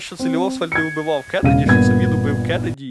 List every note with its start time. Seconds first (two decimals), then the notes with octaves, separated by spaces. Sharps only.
0.20 C4
0.72 G#6 C#7
1.42 E1 C#3 F5 D#7
1.66 G1 A#2 B3 G#6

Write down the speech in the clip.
що це Лі Освальд не убивав Кеннеді, що це він убив Кеннеді,